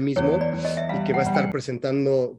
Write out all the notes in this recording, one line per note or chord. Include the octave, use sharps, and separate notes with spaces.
E2 C#5
D5
E2
D#5
E5
G3 F5
F#5
G3
G5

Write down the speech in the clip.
mismo y que va a estar presentando